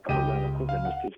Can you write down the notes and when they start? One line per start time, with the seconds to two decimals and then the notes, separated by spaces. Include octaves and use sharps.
0.09 C#2 G4 D#5 G5 D#7
0.69 F5
0.85 F#5